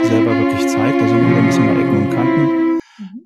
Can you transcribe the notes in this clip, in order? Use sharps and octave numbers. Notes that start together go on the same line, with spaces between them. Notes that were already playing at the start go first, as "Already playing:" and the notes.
Already playing: C4 E4
C#4 F4
C3 F3
C4 E4